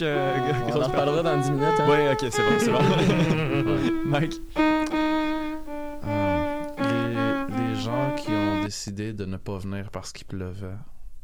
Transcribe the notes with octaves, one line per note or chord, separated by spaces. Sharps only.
F#4
F#4
F#4
A4
G#4
A4
D#4
E4
D#4
D#4
D4
D4
C#4
C#4
C4
D4
D#4